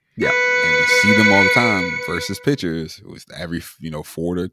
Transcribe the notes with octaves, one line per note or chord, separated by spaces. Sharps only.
B4 C#7